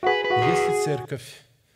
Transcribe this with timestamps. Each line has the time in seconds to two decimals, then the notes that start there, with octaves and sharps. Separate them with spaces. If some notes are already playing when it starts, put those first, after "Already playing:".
0.03 F#4
0.07 G#4 B4
0.24 B4
0.30 F#4
0.42 G#4